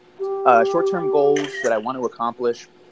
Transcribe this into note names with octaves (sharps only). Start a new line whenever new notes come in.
G4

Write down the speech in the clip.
Uh, short-term goals that I want to accomplish.